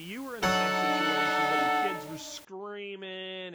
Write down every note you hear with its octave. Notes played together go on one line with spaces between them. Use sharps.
F#3 D4 D#4 A4 F#5